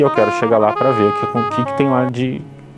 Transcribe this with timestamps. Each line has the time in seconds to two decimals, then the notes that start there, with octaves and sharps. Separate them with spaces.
0.04 D#4
0.15 F4
0.42 A#3
0.50 C#4
0.59 D#4
0.67 F4
0.76 G#4
1.36 G#4
1.51 D#4
1.65 C#4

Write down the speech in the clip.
eu quero chegar lá para ver o que, que, que tem lá de,